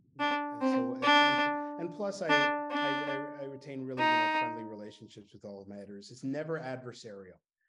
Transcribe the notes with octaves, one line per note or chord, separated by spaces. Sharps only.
D4
C4
D4
D4
D4
D#4